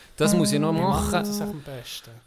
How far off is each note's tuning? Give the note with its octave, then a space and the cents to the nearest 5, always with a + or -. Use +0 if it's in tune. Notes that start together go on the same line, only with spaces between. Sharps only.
G#3 -15